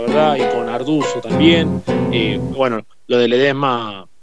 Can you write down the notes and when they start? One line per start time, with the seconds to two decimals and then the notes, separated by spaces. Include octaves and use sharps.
0.08 A3 C#4 F#4 A5
0.39 G#4 B4 D#5 F5 F#5
1.01 B4 C#5 F5 B5 C6
1.30 F#2 C3 F3 F#3 G#3
1.87 B1 E2 C3 F#3 A3 B3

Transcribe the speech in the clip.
verdad, y con Arduzo también. Eh, bueno, lo de Ledesma,